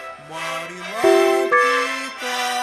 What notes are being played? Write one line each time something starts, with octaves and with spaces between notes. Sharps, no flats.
F4 G4 E5
B4 D6 G#6 A6 C#7